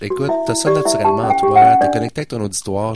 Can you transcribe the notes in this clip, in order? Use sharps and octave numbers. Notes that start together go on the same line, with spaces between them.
F#4
E4 E5
E4
G4 D5
E4 E5
G4 A5
C#4
G5
G4
F#5
C#4
D4 D5